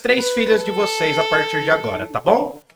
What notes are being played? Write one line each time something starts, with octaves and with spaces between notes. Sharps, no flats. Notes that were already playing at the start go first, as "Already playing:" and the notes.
B4
A4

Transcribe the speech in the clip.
três filhas de vocês a partir de agora, tá bom?